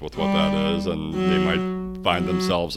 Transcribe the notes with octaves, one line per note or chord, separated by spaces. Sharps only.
G3
F#3
F#3